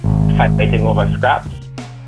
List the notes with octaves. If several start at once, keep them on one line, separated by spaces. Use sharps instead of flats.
G#1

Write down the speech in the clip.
fighting over scraps,